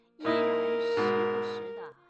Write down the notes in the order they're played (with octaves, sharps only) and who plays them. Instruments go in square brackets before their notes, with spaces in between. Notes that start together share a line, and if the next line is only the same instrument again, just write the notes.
[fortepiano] A#2 D#4 E4 [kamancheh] A#4
[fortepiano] G#2 B2